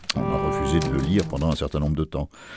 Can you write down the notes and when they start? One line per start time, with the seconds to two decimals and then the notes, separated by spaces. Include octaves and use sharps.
0.17 A2 D3 G3
0.83 A1 D#3 E3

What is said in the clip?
On a refusé de le lire pendant un certain nombre de temps.